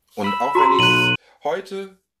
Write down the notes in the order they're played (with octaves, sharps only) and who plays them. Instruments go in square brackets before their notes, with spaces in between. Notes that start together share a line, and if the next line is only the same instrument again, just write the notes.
[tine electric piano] B5 E6
[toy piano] F#4 A#5 C6
[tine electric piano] B1 F#6 [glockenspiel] D#7 F#7